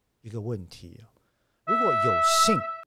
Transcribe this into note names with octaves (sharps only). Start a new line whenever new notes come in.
E5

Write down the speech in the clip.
一个问题啊。如果有幸